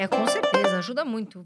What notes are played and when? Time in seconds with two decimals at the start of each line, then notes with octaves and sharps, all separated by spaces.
0.12 E3 C4 E4 D5
0.27 D5
0.43 D5
0.54 C5
0.64 D5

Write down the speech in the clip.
é, com certeza, ajuda muito.